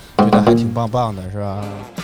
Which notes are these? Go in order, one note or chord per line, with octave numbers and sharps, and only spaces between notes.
G#2
G#2
A#2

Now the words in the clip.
觉得还挺棒棒的，是吧？